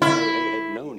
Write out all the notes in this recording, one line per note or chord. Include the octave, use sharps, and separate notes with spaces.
E4